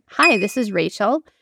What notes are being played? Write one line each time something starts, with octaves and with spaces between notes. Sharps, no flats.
D#7